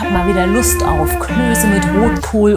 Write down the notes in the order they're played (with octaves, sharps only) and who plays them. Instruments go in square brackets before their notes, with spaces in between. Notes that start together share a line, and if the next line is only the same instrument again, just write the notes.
[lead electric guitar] F4
[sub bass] D#2
[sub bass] F3 [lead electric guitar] D4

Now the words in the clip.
habe mal wieder Lust auf Klöße mit Rotkohl